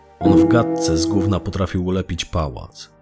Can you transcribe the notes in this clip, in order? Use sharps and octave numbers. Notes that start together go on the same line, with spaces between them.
E3 F5